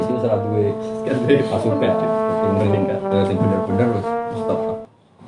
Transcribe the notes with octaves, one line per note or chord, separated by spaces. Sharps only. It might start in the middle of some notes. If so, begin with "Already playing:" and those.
Already playing: A3
A#3
A3
A3
G3
G3
A3
A#3
A#3
A3